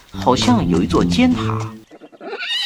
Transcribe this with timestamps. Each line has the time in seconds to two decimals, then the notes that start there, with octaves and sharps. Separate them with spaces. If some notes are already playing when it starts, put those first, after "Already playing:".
0.14 G2
0.38 A2
0.62 F2
0.91 E2
0.96 F2
1.32 A2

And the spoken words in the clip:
好像有一座尖塔，